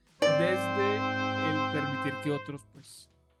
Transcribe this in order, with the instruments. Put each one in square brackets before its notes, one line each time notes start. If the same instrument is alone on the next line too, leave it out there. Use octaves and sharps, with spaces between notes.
[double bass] G#2 [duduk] C4 [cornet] C5 [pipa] D5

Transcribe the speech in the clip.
desde el permitir que otros, pues,